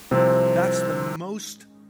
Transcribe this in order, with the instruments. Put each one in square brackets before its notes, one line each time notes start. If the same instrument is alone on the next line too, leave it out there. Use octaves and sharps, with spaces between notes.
[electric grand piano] C2 C3 F3 C4